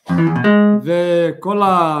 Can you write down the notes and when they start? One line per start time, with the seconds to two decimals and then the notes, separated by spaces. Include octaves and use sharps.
0.09 F2
0.18 E3
0.27 E2
0.36 B2
0.44 G#3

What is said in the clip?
וכל